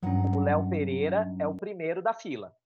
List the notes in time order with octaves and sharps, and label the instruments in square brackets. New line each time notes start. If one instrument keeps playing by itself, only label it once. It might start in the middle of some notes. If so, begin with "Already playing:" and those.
[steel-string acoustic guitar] G2 F#5 A#5 [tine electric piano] F#3 C#4